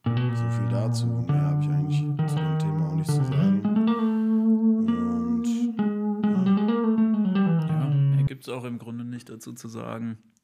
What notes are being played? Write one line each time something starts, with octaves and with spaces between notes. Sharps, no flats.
A#2
B2
A#2
D3
D#3
D3
D#3
D3
C3
C#3
G3
G#3
A3
A#3
A3
A#3
G#3
G#3
F#3
G3
G#3
A#3
A3
A3
G#3
F#3
G3
E3
D#3
D#3
D3
C#3